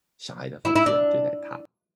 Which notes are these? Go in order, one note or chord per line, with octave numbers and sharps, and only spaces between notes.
E4
E4
D4